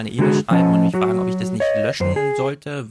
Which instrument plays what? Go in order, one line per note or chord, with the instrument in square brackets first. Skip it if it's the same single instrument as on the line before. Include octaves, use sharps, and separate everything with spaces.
[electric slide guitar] D3 G#3 F#4 G#4
F3 C#4 D#5 A5
F#3 F#4
C#5 D#5
F#2 C5
G#4